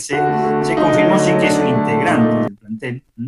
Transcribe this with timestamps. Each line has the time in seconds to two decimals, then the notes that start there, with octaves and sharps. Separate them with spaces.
0.12 D3 F#4
0.29 A3
0.44 D3
0.61 A3
0.77 D3 D#4
0.94 F#3 A3
1.11 D3
1.26 F#3 A3
1.42 D3 D4
1.59 A3
1.75 D3
1.92 A3
2.08 A#2 D#4
2.24 A3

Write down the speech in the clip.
Se, se confirmó sí que es un integrante del plantel,